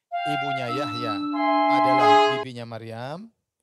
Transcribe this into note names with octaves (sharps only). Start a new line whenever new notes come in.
F5 G5
D4 E6
E5 G#5 C6
G#4